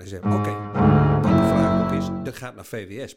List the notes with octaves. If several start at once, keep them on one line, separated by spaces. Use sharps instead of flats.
G#2
D2 G#2
F#1 E4